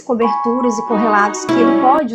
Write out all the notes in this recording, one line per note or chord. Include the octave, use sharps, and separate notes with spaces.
G#5 B5 C#6
D#4 F#4
G3 C#4 E4